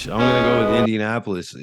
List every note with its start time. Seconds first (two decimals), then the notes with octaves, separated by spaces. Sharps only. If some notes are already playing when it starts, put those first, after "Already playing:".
0.18 B2 G#3 B3 C#4